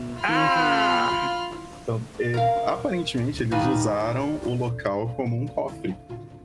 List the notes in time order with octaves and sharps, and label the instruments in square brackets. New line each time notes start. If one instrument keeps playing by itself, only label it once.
[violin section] F4 B5 C6 F6
[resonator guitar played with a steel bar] A#4 F5
D#3 G3 D#4 B4 F5 G#5